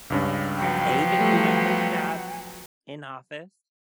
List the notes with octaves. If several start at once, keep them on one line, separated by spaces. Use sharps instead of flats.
C#2 G2 C#4
F3 F#3 B3 G5
G3 A3